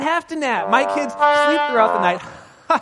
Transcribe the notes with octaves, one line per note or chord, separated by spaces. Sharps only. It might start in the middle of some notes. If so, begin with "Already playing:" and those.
G2
D4
F2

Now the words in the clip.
have to nap. My kids sleep throughout the night.